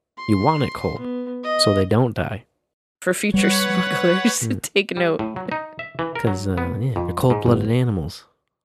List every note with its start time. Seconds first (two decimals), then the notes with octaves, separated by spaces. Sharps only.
0.18 C6
0.98 B3
1.44 D#5
3.34 G3 B4 C#5 F#5
4.97 G3
5.19 A2
5.36 F#3
5.52 D#4
5.79 E5
5.99 E3
6.15 A#4
6.27 F#3
6.58 B3
6.96 F2
7.30 G#2
7.46 G1